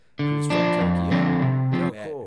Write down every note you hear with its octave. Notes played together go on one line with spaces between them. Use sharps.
D3
F3 D4
F2
D3 F3 C4
C3
F3 C4